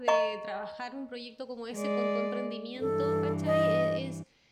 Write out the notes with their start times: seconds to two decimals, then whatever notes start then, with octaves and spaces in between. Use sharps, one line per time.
0.08 D#5 A#5 C#6
1.75 G#3 D5
2.80 G2 E3 A4
3.46 D#5